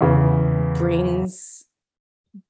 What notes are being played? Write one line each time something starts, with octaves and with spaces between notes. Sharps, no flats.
E2 C#3 E3